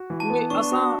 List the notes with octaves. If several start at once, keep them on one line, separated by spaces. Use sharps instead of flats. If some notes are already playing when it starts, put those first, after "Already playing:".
Already playing: F#4
E3
A5
B3
D4 C#6
F#4